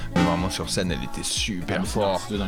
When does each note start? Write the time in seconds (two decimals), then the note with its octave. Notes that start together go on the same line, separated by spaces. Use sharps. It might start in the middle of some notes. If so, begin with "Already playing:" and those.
0.16 F3 C4 D4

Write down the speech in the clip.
mais vraiment sur scène, elle était super Ah, forte.